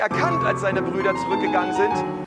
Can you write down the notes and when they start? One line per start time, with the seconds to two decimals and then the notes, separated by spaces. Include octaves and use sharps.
0.11 D2 C3 F3 A3 C4 D6
0.20 C#6
0.31 C#6
0.41 D6
0.71 E2 B2 F#3 A3 C4
1.00 C6
1.15 A#5
1.31 G#2 D#3 G#3 B3 A5
1.46 G#5
1.61 F#5
1.75 A#5
1.91 D#2 D3 F#3 G#5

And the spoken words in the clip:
erkannt, als seine Brüder zurückgegangen sind,